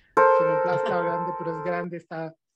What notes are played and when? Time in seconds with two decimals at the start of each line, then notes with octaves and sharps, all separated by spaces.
0.17 A4 A#4 C5